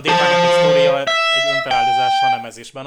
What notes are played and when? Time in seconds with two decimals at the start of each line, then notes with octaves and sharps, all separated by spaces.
0.08 C5 A5
1.07 E5
1.71 G5